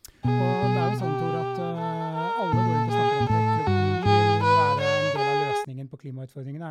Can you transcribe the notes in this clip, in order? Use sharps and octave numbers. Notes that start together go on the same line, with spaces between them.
B2 G#4
B2
G4
A4
A#4
A#2 A4
G#4
A#2
A2 A4
G2 F#4
G#2 G#4
B4
C#5
G#4